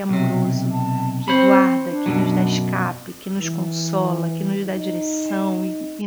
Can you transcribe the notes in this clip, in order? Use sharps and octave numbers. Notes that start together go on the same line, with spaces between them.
B1 C3
A5
C4 C5 C#5 B5
D4
F#2 B2 F#3
E3
D#4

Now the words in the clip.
amoroso que guarda, que nos dá escape, que nos consola, que nos dá direção e, e